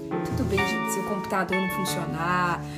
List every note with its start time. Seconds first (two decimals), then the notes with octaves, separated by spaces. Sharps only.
0.11 D#3 F3 A4
0.32 E1 E2 A#2
0.58 C#4 F#5 A#5 D6
0.71 A3
1.52 A5 C#6
1.87 D3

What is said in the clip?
tudo bem, gente, se o computador não funcionar,